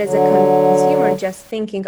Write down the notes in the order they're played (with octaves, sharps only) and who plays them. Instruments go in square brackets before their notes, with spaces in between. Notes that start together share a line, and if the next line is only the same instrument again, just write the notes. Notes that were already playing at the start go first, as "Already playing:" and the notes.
[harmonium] D3 F#3